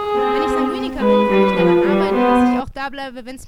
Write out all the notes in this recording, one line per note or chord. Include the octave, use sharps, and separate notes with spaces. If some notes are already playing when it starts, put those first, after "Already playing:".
Already playing: G#4
C4
G#3 B4
G3
F3
G3
B3 C5